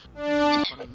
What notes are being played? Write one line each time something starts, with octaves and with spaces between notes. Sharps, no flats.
D4